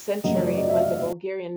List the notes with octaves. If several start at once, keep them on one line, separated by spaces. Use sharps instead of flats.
F#2 C#3 F#3 A3 D#5
C#5
D5
D#5
E5
F5
E5